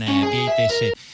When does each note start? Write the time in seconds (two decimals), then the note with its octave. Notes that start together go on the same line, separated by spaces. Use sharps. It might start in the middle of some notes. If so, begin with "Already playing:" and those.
0.08 C#4
0.23 G#4
0.47 E5
0.70 A#4